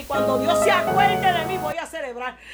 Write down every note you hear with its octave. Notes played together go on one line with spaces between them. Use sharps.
A2 G#3 C4 D#5
D#5
E5
E5
E2 C#3 F#3 A3 F#5
F#5